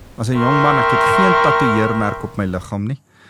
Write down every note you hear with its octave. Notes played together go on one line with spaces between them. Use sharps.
A#4 E5 G5 C6 C#6 F6